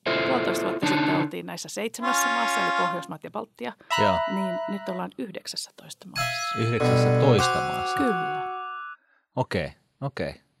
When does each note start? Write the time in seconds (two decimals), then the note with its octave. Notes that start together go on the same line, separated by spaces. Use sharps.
0.06 E4 F4 A4 C5 E5
0.83 D3 D4 D#4 C#5 A5
2.02 C#4 F4
3.90 E5 A#5 B5 F#6
6.16 E5 F5 A5 E6 G#6 D#7
6.80 B2 D3 G3
7.39 F#4 G4 C5 D6 F#6 F7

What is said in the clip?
puolitoista vuotta sitten oltiin näissä seitsemässä maassa, eli Pohjoismaat ja Baltia, Joo. niin nyt ollaan 19 maassa. 19 maassa? Kyllä. Okei, okay, okei.